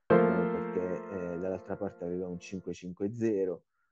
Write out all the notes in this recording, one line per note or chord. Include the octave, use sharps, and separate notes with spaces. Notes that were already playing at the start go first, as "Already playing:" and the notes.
F3 A3 A#3 A#4 C5